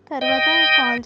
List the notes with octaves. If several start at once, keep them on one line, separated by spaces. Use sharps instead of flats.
D#5 G5